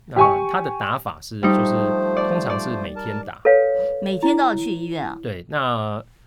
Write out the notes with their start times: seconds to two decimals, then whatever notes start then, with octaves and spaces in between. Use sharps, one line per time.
0.16 G4 G#5 C#6
1.43 F3 G3 A3 D#4 C5
2.17 D5
2.50 D5
2.96 A#4 A5
3.45 A4 B4 C#5 F5
4.23 E4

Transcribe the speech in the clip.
那他的打法是，就是通常是每天打，每天都要去医院啊？对，那